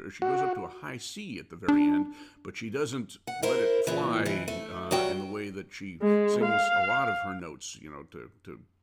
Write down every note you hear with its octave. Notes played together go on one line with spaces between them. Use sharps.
F#4
D4
F#5
E4 A#4 C5
F#2 A#2 E3
F2 E3
A3
F#3 G3 F#4 G5
G#3
F5